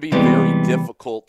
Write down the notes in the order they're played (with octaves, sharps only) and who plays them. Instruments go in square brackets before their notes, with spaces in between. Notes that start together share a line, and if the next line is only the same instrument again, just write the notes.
[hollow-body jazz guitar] C3 E3 G3 G#3 B3